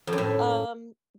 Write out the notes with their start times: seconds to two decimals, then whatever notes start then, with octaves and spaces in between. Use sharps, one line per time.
0.07 F2
0.13 F#2
0.18 A2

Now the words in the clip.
um